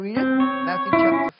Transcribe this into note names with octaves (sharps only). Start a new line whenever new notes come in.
C4
C#5
E4
C#4